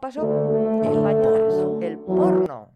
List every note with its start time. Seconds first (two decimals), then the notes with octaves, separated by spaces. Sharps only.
0.18 D2 D3 A3
0.49 A3
0.81 F#2 D3 A3
1.44 F#2 D3
2.07 E2 E3 F#3